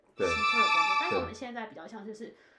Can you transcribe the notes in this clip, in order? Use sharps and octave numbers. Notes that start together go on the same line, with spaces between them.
A5 D6 E6